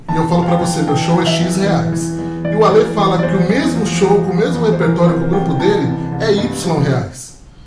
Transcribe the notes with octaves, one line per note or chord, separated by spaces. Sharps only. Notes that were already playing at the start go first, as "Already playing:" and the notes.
E2 A5
E2
F5
G5
E3
E3 G5
E3
E5
E2
E3
E3
E2
E3 D5
E3
E2
D5
E2 C5
E2
F3
F3
F3
E2
C5
E3 A#4
C2 C5
C2 G5
E3 A5
C2
C2
G2
F3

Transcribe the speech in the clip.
e eu falo pra você, meu show é X reais. E o Ale fala que o mesmo show, com o mesmo repertório com o grupo dele, é Y reais.